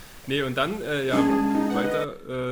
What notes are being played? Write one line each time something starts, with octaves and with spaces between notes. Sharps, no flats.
G#3 C#4 D4 G#4 A5
D#4
B4 F#5
D#5